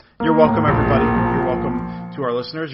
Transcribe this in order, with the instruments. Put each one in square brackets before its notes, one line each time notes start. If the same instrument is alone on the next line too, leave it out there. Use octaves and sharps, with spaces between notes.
[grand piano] A#3
A2
A#1
A#3
F3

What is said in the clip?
You're welcome, everybody. You're welcome to our listeners.